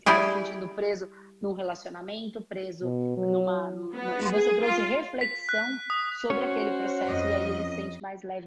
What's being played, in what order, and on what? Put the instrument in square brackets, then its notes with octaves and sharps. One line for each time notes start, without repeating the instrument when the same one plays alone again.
[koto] G3 E4 G4 G#4
[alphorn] B2
F#3
[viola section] B3
G#4
F4
[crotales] B6
F#6
D#6
[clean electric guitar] C#4 C#5 [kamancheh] F#4 C5
[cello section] F2 D#5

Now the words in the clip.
estava se sentindo preso num relacionamento, preso numa. numa e você trouxe reflexão sobre aquele processo, e aí ele se sente mais leve,